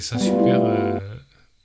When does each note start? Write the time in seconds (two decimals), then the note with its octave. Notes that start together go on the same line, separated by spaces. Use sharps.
0.14 B3
0.21 G3
0.27 F4
0.33 A3
0.39 E4